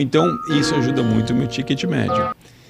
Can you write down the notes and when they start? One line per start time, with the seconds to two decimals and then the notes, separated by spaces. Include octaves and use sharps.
0.18 D#6 E6
0.50 C#2 D#3 A#3 G#6
0.96 F#4 D5 D#5
1.82 A#4
2.08 A3 C5 F#5 D#6